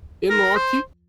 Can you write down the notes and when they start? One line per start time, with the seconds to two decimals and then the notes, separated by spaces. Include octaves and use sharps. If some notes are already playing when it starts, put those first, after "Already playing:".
0.30 A#4
0.56 C5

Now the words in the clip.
Enoque